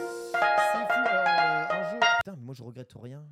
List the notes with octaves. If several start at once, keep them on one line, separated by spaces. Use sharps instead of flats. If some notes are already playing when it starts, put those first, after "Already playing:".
Already playing: F4 A#4
F5
D#5 G#5
D#5 G#5
D#5
F5
F5
G#5
F5
D#5
F5 A#5